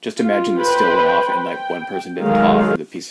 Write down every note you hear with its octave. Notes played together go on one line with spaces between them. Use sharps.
F4
B4 C5 G5
G5
D#3 F#3 G#3 A3 A#4 F5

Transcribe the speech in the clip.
Just imagine this still went off and like one person didn't talk or the piece